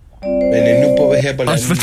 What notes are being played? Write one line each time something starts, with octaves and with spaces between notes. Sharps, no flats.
G3 C4 F4 D5
C5
D5
C5
D5
D5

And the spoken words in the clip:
Men øh, nu bor vi her på Også landet.